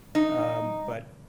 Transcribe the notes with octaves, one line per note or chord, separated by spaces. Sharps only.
D#4